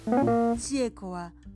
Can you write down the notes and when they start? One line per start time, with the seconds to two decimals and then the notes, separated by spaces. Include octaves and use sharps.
0.07 A3
0.12 B3
0.17 C#4
0.22 A#2
0.27 A#3